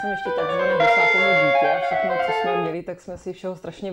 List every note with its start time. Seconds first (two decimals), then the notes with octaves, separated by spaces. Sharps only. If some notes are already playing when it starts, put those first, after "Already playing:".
Already playing: G5
0.25 B4
0.38 D5
0.49 C#5
0.59 C5
0.70 B4
0.80 A#4 F5
0.99 A4
1.18 C#5
1.36 C#5
1.55 G#5
1.64 G5
1.74 F#5
1.83 F5
1.91 E5 F#5
2.09 C5
2.19 F5
2.28 A4
2.46 G#4